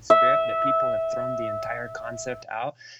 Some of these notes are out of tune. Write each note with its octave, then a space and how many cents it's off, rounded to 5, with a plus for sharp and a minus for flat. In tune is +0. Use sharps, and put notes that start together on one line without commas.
E5 -15